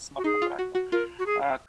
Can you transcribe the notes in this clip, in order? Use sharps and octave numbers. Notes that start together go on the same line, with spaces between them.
F#4
D#4 G#4
F4
F#4
F#4
F4 A#4
F#4
G#4